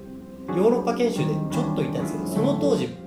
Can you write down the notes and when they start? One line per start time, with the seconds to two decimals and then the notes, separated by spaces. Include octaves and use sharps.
0.48 F#3 C#4 D4 F#4 G#4
1.16 D#3 G3
1.50 D#3 E3 G3 C#4 D4
1.98 F#3 G#3 B3 E4 F4
2.36 D3 F#3 A3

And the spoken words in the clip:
ヨーロッパ研修でちょっといたんですけどその当時